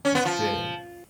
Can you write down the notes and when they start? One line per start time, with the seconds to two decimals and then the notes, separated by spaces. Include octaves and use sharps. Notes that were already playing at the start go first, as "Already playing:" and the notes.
0.05 C#4
0.15 B3
0.25 F3